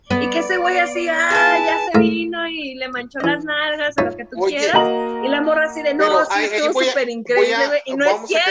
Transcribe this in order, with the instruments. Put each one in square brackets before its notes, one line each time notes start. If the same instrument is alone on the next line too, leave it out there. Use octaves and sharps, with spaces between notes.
[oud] B3 [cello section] D5
[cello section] E4 B4 [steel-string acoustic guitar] G#4 G#5 [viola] A5
[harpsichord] G#2 D#3 A3 E5 F5 A#5
E3 D#5
D#4 F4 C#5 E5 A5
[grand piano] A#3 F#4 D#5 A#5 F#7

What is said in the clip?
y que ese güey así, ah, ya se vino y le manchó las nalgas o lo que tú quieras y la morra así de, no, sí, estuvo súper increíble, y no vamos es cierto,